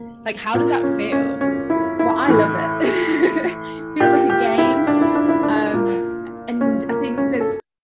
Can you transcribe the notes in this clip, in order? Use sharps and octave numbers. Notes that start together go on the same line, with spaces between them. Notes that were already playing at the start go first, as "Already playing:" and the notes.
Already playing: A#3
A#2 A#3
C#4
C#4
C#4
E4
E4
A2 E3
A#2 G4
G4
E4
D4
E4
D4
E4
D4
A#2 A#3
C#4
A#3
C#4
A4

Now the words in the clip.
like how does that feel well, I love it. Feels like a game. Um, and I think there's